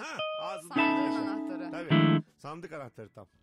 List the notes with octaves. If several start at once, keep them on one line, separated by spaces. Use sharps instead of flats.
D#5
C#4 D#4 A4 E5 A5 B5
D#3 F3 G#3 A3 D4 E4